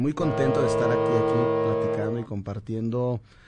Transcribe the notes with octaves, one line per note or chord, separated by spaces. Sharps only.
A2 D#3